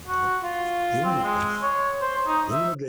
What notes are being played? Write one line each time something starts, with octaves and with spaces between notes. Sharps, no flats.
F#4
F4
C4
G#3
C#5
C5
D#4
E5